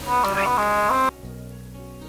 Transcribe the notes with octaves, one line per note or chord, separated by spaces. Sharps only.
B3
G3
G3
B3
G#3
C4